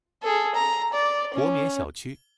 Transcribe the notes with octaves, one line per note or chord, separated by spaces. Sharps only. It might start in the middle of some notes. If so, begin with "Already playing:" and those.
G#4 A4
A#5
D5
C#4